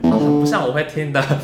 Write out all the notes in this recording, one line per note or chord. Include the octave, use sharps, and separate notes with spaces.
E2
A2
D3